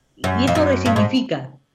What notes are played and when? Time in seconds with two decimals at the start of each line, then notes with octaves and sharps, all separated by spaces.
0.24 F#2
0.47 F2
0.55 F#2
0.86 G2
0.96 G#2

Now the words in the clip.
y eso resignifica.